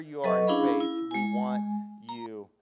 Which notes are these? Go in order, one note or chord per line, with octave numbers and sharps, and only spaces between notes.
F#3 A4 B4 D#5 C#6
C#4 D4 E4 G#4 F5 B5
E4
G#3 G#5
A#5